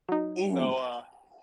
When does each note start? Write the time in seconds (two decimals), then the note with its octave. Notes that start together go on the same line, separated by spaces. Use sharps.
0.09 F#3 D#4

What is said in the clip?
Ooh. So, uh,